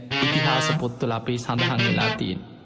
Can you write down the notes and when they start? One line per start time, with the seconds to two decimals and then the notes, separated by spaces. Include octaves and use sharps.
0.11 C#3
0.21 D3
0.32 D#3
1.59 F3
1.79 G3
2.01 A3